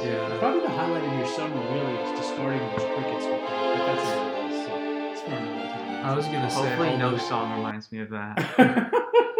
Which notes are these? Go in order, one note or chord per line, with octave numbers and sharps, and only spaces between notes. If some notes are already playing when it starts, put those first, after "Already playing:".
Already playing: A3 C4 F4 C5
C4 E4 G#4
B3 D4 F4 A4 C5
A3 C4 D#4 G4
A3 C4 F4 G#4
A3 D4 G4
A#3 D4 G4 E5
F5
F#5
A#3 D4 G4 G5
C#4 F4 A4